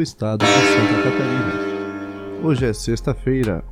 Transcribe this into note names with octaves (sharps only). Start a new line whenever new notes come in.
G2 A3 D#4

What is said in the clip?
Estado de Santa Catarina. Hoje é sexta-feira,